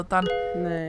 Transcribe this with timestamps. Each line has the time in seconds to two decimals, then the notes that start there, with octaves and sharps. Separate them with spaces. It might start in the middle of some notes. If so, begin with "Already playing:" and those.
0.22 G#4
0.26 B4
0.30 F5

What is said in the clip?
utan Nej.